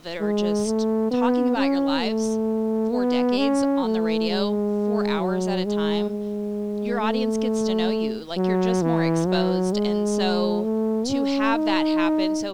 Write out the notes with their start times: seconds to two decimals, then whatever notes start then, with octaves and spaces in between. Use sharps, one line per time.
0.21 G#3
0.66 A3
1.11 B3
1.57 C#4
2.02 A3
2.93 B3
3.38 C#4
3.83 A3
4.29 G#3
5.19 F#3
5.65 G#3
6.10 G#3
7.01 A3
8.37 F#3
8.82 E3
9.27 F#3
9.72 G#3
10.64 A3
11.09 C#4
11.54 D#4